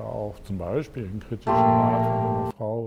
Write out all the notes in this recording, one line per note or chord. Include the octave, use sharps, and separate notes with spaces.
A#1 A3 A#3 G4 C6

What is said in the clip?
auch zum Beispiel einen kritischen Rat von meiner Frau